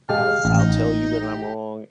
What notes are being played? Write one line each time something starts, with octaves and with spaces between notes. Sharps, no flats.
G#3 G4 F5 A5
A1
D#4
G4